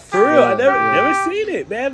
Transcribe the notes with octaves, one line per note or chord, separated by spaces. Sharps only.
G4
G4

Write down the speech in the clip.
For real, I never yeah. never seen it, man.